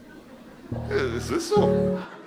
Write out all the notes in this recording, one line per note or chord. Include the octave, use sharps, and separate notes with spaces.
D#1 G#1 A#2
D2 A2 F#3 G#4 C#5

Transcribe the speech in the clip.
es ist so.